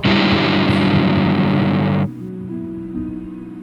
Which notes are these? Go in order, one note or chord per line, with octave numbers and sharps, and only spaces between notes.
G2 D3 F#3 G3 E4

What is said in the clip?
pronto e eu ainda não estou pronto para viver.